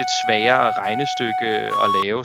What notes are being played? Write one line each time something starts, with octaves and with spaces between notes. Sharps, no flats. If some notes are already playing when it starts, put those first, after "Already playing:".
Already playing: F#5
F#5
C#6